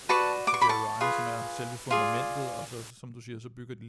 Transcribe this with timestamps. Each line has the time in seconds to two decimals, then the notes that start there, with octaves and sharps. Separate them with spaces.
0.09 F#4 B4 D5 A5 C#6
0.47 D6
0.54 C#6
0.61 B5 D6
0.69 A5 C#6
1.01 F4 G#4 B4
1.91 F4 G#4 D5